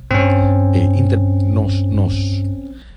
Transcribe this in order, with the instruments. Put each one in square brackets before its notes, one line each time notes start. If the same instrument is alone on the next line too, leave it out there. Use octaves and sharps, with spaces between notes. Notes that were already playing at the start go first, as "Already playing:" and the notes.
[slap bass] G2 [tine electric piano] C4 C#4